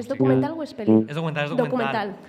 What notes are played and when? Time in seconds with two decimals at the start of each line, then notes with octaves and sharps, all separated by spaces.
0.20 C3
0.87 A2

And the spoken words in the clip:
¿Es documental o es peli? Es documental, es documental.